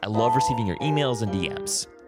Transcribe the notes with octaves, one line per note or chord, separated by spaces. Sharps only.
G2 D#4 B4 D#5 A5
A#5
G4 A#4 G#5
G3